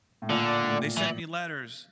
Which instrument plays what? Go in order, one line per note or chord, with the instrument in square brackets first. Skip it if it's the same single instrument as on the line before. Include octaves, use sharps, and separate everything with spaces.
[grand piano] A2
[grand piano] A#2 [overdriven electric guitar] D3
[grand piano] A2
[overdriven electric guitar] E3